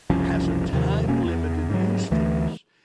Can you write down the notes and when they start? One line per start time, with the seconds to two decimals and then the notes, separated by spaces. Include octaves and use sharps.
0.10 F#1 C2 F3 C#4
0.73 D#2 C3 D#3 F3
1.08 E1 B2 A#3 C#4
1.25 E2
1.70 G#2 F#3
2.11 D2 E3 A3